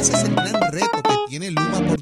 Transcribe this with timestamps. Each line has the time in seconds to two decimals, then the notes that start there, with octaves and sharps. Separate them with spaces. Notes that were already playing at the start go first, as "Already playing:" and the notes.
Already playing: E2 B2 G#3 C#4
0.14 E5
0.37 F#5
0.54 E5
0.62 F5
0.82 A#4
0.93 A4
1.05 A4
1.09 G#4
1.57 D#2 D#3 F#3 A#3 D4 G4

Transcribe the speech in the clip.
ese es el gran reto que tiene Luma por